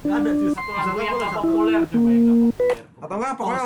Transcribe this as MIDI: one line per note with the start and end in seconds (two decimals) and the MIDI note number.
0.05 0.53 62
0.58 1.36 84
1.44 1.84 64
1.94 2.50 58
2.60 2.73 71